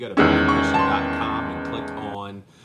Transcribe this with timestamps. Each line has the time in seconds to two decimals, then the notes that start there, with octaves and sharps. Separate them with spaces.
0.17 E2 D#3 G#3 C#4 E6
0.49 C#6
0.74 A5
0.79 C6